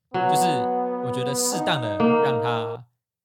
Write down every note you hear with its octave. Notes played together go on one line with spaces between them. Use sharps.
F#3 B3
D#4
A#3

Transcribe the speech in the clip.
就是我觉得适当的让他